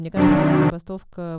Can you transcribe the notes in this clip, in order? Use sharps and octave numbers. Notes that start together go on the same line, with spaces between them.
F2 C3 D#3 F#3 D4